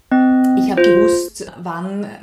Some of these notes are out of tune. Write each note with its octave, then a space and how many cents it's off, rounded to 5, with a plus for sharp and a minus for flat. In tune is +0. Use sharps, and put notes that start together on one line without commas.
C4 -25 D#5 +0
F4 +0 C5 +0